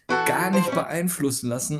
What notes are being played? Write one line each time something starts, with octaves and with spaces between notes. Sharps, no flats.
E3 F#4 A4 A5
F3 C5
G3 C#4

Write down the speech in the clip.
gar nicht beeinflussen lassen.